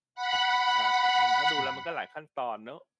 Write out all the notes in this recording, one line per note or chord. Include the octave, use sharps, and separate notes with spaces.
F#5 B5